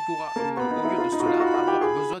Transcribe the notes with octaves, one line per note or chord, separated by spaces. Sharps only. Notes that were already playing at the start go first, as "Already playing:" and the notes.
Already playing: A5
A#3
B3 C#6
B5
D#4
E4
F4
D#4
F#4
F4
F#4 C#6
B5
F#4
G4
G#4 B5 C#6